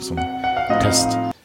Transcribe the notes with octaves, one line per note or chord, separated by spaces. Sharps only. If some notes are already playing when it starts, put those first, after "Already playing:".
Already playing: C3 F#3
F#5
F#5
F5
A2 F3 C4 D#4 D#5
F5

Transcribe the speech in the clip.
zum Test